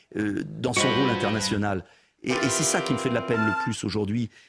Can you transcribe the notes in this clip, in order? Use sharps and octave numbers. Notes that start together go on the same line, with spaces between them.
G2 G3 F4 F#4 B4 C5 D#5 B5
E3 G3 B3 C4 F4 G4 A#4 B4
A5 F6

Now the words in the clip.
euh, dans son rôle international. Et, et c'est ça qui me fait de la peine le plus aujourd'hui,